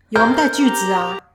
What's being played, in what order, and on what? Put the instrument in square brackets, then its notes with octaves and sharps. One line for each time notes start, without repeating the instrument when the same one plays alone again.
[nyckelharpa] A4 C5 [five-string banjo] A#4 [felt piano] G6
[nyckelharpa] G4 A#5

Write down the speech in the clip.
有，我们带锯子啊。